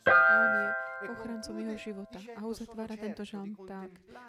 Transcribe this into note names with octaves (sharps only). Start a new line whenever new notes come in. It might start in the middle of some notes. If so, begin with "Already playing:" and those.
C5 E5 G5 D#6 F6